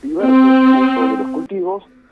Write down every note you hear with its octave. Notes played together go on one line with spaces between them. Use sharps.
C4